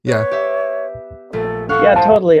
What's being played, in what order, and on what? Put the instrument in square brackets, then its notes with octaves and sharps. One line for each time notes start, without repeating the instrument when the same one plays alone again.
[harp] B3 B4 [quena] C#5
[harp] G4 E5
[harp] A#1 A3 [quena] A4
[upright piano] A4 [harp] F5 F#5 F#6 [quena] C#6
[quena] C5 [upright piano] A5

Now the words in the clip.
yeah. Yeah, totally.